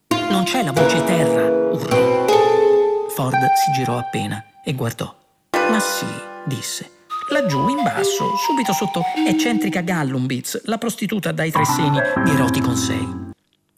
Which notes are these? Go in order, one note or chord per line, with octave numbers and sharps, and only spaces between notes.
F4
C#3 E3 A#3
B2 C4
G#4 A4
G5
G3 D4 F4 B4
D#6
C#5
B5
F5
G4
B5
A#5
G5
F#5
D#4
A#2 A#3 G5 B5 C6
C3 D4 A5
C5 C#5 D#5 E5 A5
F#2 A2 C4 E4 G4 C6